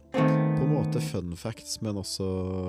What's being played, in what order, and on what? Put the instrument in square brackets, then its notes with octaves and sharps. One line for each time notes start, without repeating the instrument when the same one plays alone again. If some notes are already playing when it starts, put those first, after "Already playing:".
[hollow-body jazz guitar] D#3 A3 B3 C4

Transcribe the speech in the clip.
på en måte fun facts, men også